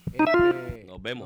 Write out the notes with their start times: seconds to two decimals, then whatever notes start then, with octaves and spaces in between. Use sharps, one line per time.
0.19 D#4
0.27 E5
0.34 F4